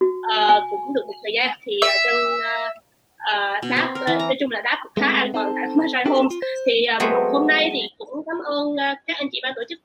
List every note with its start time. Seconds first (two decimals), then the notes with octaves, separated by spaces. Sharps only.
0.01 F#4
0.49 G#5
1.82 E5
3.62 B2
3.76 C4
3.95 A#4
4.07 E3
4.19 A#5
4.97 G#3 A3 B3 C4
5.34 C4 D#4 A4 C5 A5
6.06 D4 E4 F#4 G4 A4 B4
6.31 F4
6.42 C5
7.00 F#3 G#3 A3 B3 C4 C5